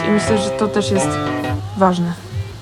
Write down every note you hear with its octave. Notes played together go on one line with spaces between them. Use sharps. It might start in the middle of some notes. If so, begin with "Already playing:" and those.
Already playing: E3
B2
C3
C3
D3
B2
B2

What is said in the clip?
I myślę, że to też jest ważne.